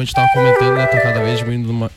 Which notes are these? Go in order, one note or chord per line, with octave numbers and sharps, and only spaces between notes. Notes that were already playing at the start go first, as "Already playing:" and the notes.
G5
B4
G4
E5
D5
A4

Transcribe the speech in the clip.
a gente estava comentando, né, tá cada vez diminuindo,